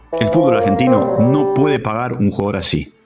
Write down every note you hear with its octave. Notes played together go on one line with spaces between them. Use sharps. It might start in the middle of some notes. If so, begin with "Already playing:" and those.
E3
F3
A#3
A#3
C4
G3
F#3
G3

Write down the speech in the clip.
el fútbol argentino no puede pagar un jugador así.